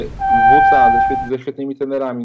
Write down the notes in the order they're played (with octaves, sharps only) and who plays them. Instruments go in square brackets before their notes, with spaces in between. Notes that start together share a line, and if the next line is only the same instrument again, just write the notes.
[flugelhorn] G5